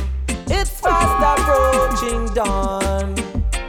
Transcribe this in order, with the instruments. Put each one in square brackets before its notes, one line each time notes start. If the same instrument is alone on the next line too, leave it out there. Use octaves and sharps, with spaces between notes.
[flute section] G#4 G5 C#6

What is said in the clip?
It's fast approaching dawn.